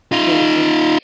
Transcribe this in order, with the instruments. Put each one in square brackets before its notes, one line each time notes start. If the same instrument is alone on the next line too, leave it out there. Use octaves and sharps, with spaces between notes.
[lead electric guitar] D#4 F4